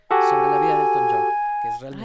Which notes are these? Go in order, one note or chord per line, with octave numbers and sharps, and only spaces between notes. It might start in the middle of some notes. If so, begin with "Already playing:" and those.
F#4 G4 A4 G#5